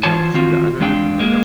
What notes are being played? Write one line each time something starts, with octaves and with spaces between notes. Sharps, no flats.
E3 F4 C5 C#5 A5
D#3 C4 F4 F#4
E2 G#3 D4 F5 G5
G#3 A#3